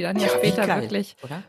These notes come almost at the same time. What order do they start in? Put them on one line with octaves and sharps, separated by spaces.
F#4 D#5 D5 B4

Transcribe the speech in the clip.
dann ja, ja später geil, wirklich, oder?